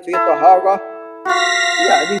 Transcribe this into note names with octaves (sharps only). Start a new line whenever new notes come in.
E4 A4
F4 F#4 F5 A#6 B6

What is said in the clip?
في طهارة يعني